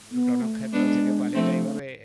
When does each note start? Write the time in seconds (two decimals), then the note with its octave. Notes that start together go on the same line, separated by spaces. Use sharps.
0.11 B3
0.42 A3
0.73 G#3 B3 D4
1.34 F3 A3 C4